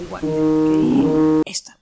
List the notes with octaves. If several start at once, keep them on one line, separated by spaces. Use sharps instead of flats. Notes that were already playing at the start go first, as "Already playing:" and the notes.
D#3
B2
C#3
D#3